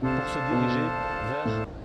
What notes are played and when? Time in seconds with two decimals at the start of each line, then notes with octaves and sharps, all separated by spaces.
0.02 C3 D4 A4 C5 F5 A5
0.51 B2
1.46 A2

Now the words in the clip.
pour se diriger vers